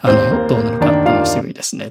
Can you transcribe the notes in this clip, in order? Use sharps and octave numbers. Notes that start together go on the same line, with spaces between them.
D#2 C4 C5
A#3
A#3
D#3 D4 D5
D#2 F4 F5